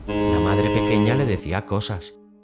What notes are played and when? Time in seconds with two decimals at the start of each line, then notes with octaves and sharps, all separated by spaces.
0.09 G#2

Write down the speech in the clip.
La madre pequeña le decía cosas.